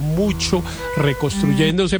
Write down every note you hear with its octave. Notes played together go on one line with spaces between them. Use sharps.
E2
B4
G3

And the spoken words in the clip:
mucho reconstruyéndose.